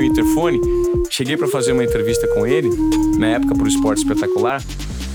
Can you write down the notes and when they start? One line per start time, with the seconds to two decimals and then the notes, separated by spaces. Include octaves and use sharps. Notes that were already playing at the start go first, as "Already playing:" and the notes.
Already playing: D#4
0.41 F4
1.29 D#4
1.37 F4
1.44 F#4
1.51 G#4
1.59 A#4
2.47 F#4
2.62 F4
2.77 D#4
3.36 C#4
3.95 D#4
4.04 C#4
4.14 D#4
4.24 F#4